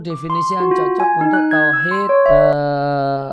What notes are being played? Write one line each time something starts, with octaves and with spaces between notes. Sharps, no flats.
D6
C6
F#4
F4
G#5
D#4
F#6
G#6
E6
C6
C#5
E5